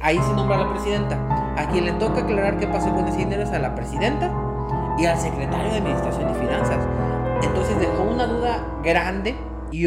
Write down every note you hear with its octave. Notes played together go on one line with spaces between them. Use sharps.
C2 C3 G#3 C6
C6
C2 C3 G#3 B5
C2 C3 G#3
C2 C3 G#3 A5
G#1 G#2 F3 G#3
G#1 G#2 F3 G#3
G#1 G#2 F3 G#3
F5
G#5
G#1 G#2 F3 G#3 A5
G#5
F5
C2 B2 G#3 E5
F5
G#5
C2 B2 G#3
C2 B2 G#3 A5
C2 B2 G#3 C6
B5
E2 C3 F3 G#3 A5
B5
A5
E2 C3 F3 G#3 G#5
E2 C3 F3 G#3
E2 C3 F3 G#3 D5
E1 E2 B2 G#3 E5
D5
C5
E1 E2 B2 G#3 B4
E1 E2 B2 G#3
C5
E1 E2 B2 G#3 B4
B4
C5
G#1 G#2 E3 G#3 C5
C5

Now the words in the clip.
ahí sí nombra a la presidenta. A quien le toca aclarar qué pasó con ese dinero es a la presidenta y al secretario de Administración y Finanzas. Entonces dejó una duda grande y